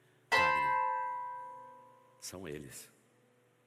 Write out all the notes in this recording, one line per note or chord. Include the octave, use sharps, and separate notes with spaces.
C5 A5 B5